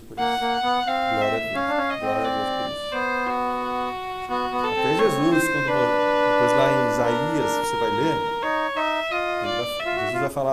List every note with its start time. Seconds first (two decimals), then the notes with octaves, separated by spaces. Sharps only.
0.18 A#3 F#5
0.41 A#3
0.64 B3
0.87 C4 F5
1.21 E5
1.55 C#4 F5
1.68 D4
1.78 C#4
1.90 D#5
2.01 C4
2.24 D5
2.92 B3 C5
3.27 F#4
4.30 B3 F#4
4.52 B3
4.64 A4
4.76 C4
4.99 C#5
5.33 C5
5.68 D4 B4
7.05 A#4
7.39 A#4
8.42 D#4 C#5
8.76 D#4 E5
9.11 F4 D#5
9.45 D5
9.79 E5
9.86 F4
9.96 F#4
10.14 F4